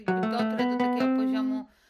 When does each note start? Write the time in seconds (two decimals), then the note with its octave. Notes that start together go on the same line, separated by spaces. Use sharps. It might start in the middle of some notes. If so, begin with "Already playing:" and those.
0.08 F#3
0.23 A3
0.39 A3
0.59 B3
0.80 B3
1.00 C4